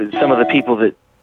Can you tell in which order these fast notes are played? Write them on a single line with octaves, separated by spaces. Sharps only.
E4 F#5 D5 E5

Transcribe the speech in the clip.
some of the people that